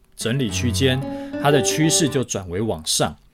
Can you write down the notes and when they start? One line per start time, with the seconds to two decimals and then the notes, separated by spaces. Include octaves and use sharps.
0.21 A3
0.49 F#2
0.83 A#2
1.02 C#4
1.33 D4
1.51 G4
1.71 D4
1.83 G4
2.06 D3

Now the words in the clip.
整理区间，它的趋势就转为往上。